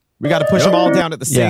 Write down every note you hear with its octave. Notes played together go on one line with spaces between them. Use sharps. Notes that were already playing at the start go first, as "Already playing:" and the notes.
D5
D#5
D5
E4
C4